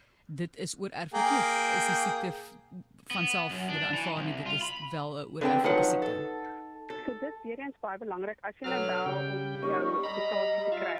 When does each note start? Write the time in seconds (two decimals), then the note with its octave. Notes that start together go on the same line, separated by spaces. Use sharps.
1.14 A#3 G#4 G5
3.11 B3
3.50 F#2
3.69 D4
3.94 E3
4.16 C2
4.46 F4
4.62 B5
5.41 D3 C4 D4 G#4 B4 G5
5.64 F3 F#3 D#4 B4 F#5
6.02 A4
6.90 A4
8.64 B2 D3 F#3 F6
9.06 C#3 G3 G5
9.63 A#3 C#4 D#4 C#6
10.04 D#5 A#5 B5
10.72 F4 E5 F5